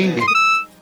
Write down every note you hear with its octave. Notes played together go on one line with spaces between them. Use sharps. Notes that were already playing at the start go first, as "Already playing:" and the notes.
C6
D#6
E6